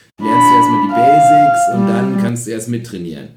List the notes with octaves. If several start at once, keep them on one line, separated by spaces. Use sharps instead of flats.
D4 B5
F5
G3